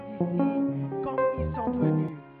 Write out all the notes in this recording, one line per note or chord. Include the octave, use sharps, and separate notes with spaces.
F3
C#4
C#3
G4
C5
D#2
A5
B3
D#3